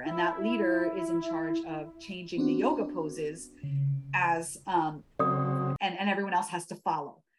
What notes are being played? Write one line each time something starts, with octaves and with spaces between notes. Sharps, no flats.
E4
B3 C4 D4 F#4
C#3
C#3 F#3 C4 D5 D#6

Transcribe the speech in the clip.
And that leader is in charge of changing the yoga poses as um and, and everyone else has to follow.